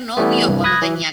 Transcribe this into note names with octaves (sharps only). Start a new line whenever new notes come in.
E3 G3 A3 B3
C2 G2
B5 D#6 F#6 G#6 A#6
E3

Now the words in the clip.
novio, cuando tenía